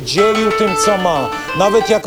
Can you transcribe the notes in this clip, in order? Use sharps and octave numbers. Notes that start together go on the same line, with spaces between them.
A3
A3
A3
A4
D4
D4
A4
D4
C5
G4
G5